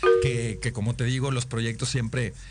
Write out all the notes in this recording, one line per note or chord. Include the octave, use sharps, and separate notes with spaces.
F#4 A#4